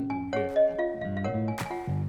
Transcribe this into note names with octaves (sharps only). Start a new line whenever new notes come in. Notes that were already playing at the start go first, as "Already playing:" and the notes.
Already playing: C#4
G#5
G#4 C#5 F#5
D#5
F4 F5
F5
F5
A#4 C#5 F#5
G#5
G#5
F4 F#5